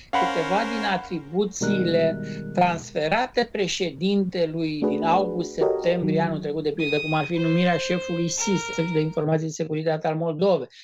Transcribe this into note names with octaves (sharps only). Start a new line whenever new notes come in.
C#4 A#4 C5 F5 F#5 B5
B2 D#3 G3 G#3 A#4 F#6
A3 D4 F#4 G#4 B4
F#4 G4 A4 A#4 C#5 D#5
D#3 F#3
D#6
C5
A#4